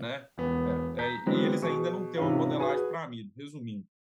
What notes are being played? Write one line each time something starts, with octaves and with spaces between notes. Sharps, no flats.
E1 B3
A#5 G6 B6
D3 E3 F#3 G#3 B3 C4
B2 G#4 C#6
G#2 C3 D#3 E3 C#4 F4
F#4 G#4 B4 G#5